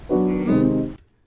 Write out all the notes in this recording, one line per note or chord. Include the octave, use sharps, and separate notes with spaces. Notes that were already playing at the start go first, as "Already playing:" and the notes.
F#3 B3 D4 F#4 B4
C3 D#3 G#3 C4 D#4